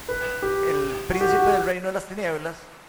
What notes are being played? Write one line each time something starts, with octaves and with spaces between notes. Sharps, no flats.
B4
G4
F#4
G4
F#4
G4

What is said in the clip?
el príncipe del reino de las tinieblas,